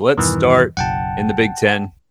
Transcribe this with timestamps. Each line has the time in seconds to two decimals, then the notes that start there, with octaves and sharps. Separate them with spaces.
0.18 E2 G2 B2 D#3 E3
0.77 F#1 B1 F#2 F#5 G5 A5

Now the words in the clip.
Let's start in the Big Ten.